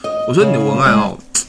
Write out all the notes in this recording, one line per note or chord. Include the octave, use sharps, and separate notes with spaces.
D#5
C#3
G#3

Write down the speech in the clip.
我说你的文案哦，